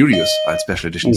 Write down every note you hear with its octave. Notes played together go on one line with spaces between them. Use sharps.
D#5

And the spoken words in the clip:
Furious als Special Edition mhm.